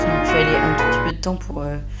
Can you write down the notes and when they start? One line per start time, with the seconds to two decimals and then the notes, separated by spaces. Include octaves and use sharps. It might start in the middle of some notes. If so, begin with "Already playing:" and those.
Already playing: A#2 F#3 A#3 D#4 F4 G#4
0.10 A#2 F4
0.28 A#2 F#4
0.48 A#2
0.54 G#4
0.67 A#2
0.79 B4
0.85 A#2